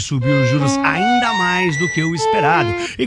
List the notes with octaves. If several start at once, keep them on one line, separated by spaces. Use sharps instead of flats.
C5
C#4
F#5
A#5
B6
A4
F4